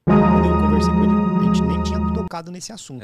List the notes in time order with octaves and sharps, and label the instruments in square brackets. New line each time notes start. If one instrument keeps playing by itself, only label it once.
[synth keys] D#2 F3 F#3 G#3 A#5 D#6